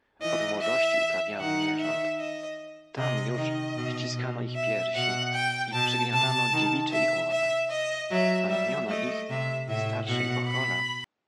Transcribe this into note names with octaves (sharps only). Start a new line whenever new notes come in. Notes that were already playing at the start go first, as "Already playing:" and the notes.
E3 D#5
E5
D#3 F#5
E5
D#5
C3 D#5
D#3 D#5
B2
B2
E5
B2 F#5
G5
B2 A5
C3 A5
D#3
E5
E5
D#5
F#3 E5
G3 E5
A3 D#5
C3 E5
A2 E5
B2 F#5
B5